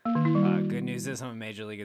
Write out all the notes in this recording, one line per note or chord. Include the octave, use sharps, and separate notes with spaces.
A#3
D#3
E4
G3
F#4